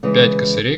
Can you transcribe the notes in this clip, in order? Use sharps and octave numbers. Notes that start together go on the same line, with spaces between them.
C#3 E3 G#3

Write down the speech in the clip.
5 косарей,